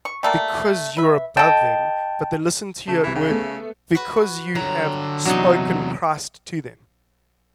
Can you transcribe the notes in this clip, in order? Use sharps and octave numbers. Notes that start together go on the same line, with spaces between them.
C#6
G3 A3 A#3
B4 E5
A4 D#5 G5 A5
C#3 A3
C2 E3 E5
C#3
A3 B3 A4
F#4 B4
D3 F#3 A#5
E2 C3 F#3 D4 D#4